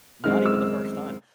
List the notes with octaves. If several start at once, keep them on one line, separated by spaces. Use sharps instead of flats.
F#2 D#3 G#3 C4 F6
E6